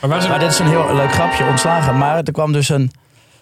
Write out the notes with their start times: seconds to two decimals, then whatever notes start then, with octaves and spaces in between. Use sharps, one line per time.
0.11 C3 E3 F#4 A#4 C#5 F#5
0.55 F#2 C#3 D4 F#4 B5
0.95 A3 C4 G4 A#4 D5 G5 A5 A#5
1.53 E5